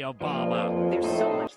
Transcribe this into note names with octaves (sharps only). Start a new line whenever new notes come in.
G2 F3 A#3 F4
F2
F2
A2 A3 D#4 A4 C5
C3